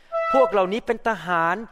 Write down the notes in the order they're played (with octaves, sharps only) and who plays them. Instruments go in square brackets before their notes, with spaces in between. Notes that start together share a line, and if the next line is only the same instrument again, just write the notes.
[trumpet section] E5